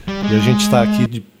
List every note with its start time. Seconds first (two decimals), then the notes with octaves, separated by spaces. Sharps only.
0.08 G3
0.23 G#3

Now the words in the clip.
E a gente está aqui de,